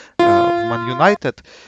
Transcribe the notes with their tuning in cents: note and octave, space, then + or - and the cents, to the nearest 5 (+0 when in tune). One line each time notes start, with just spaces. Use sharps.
F4 -20